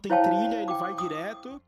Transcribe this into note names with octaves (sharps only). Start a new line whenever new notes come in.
E4 C5 C#5 F5 G5 A5
G5 D6
D#6